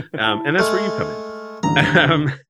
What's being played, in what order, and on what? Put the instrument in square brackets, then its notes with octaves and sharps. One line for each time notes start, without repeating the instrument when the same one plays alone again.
[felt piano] E4 A5
[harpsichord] G#3 A3 [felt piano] F6
[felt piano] A1 D#2 D3 [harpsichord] A#5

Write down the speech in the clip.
um, and that's where you come in. Um,